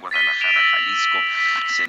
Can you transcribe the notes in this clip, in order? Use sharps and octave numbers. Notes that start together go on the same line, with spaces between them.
A6 B6 D#7 G7
D7 E7 F7
E6 A6 A#6 F#7
B6